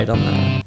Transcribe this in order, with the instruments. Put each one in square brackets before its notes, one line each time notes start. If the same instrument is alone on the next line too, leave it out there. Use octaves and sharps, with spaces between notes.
[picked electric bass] G2 [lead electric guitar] D3
[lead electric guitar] C3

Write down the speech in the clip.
je dan, eh,